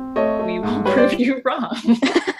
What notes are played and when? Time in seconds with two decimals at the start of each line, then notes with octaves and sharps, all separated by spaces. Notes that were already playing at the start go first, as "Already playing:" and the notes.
Already playing: C4
0.16 A3 C#5 D#5
0.39 A3
0.63 G#2
0.85 G3 B4 C#5
0.97 C5 D5